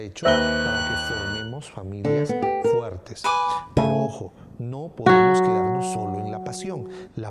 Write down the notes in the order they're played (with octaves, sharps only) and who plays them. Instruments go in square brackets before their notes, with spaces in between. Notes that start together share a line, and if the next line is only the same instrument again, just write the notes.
[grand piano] D#2 B4 G7 [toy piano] C5 E5 E6 [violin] F#6
[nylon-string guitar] D3
B3
G4
A#4
[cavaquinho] B4 G#5 D6
[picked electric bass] C#3 A3 [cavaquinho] G#5
[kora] F#3 F#4